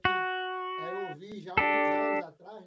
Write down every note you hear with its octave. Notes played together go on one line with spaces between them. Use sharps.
F#4
D4 G4 A4